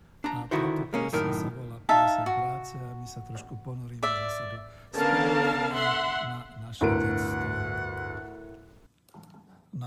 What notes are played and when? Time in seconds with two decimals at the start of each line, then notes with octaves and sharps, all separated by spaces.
0.24 D4 A#5
0.51 D3 D#3 E4 F#4 C5
0.93 G#3 A#3 C#4
1.13 F#2 A2 D#3 A#4
1.89 D#4 E5 F5 A5
2.26 F#4
4.03 D5 E5
4.95 D3 B3 C#4 A#4 F5 A5
5.73 E5 F#5 C6
6.81 G1 D2 A2 A#4 F#5 D7